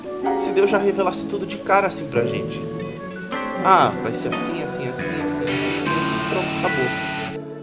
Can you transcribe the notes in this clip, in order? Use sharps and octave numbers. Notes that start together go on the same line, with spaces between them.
C#4 G4 G#4 F5 F#5 A#5
D#1 C#2 F#4 A4 C#5 D5
C4 D4 G4 C5
A#3 C#4 D#4 A4 D#5
F2 D3
G3 C#4 G4 G7
F#2 A2 F4 C6 G6
D#5 E7
F#6 B6